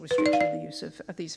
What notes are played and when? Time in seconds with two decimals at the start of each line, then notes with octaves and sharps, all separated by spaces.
0.11 B4
0.18 D#4
0.26 D5
0.33 F5
0.41 D5